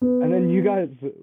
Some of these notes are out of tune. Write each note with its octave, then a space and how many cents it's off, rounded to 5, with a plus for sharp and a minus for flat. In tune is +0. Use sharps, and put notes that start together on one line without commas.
B3 +15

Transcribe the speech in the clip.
and then you guys